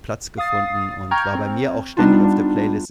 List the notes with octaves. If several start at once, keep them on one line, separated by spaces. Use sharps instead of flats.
F5 D#6 A6 C7
G5 A#5 C#6 F6 G6 G#6
C4
G3 B3 D4 D#4 F4